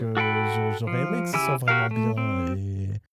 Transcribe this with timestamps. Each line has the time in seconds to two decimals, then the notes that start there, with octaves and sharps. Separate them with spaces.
0.17 F#4 A4 F#5 G5 B5
0.87 F3
1.33 C#3 E4 G4 G#5 E6
1.68 F#4 G4 A#4 F5
1.91 A3
2.18 C4